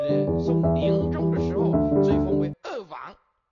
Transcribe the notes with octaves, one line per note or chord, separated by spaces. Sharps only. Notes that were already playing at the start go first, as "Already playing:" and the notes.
Already playing: D5
D3 G3
E2
E3 G3
E2 E5
E3 G3 D5
E2
E3 G3
E2
E3 G3
D2 E5
D3 G3
D2
D3 G3